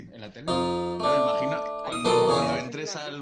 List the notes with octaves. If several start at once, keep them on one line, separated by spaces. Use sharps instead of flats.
F2 D#4 F4
A3 D4
D#6
B1 D#3 A4 B4 C6 D#6
E2 C#3 G#4 C#5